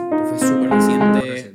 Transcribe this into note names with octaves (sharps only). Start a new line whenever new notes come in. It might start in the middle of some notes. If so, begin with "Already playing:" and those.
Already playing: F4
D#4
C4
G#3
G#3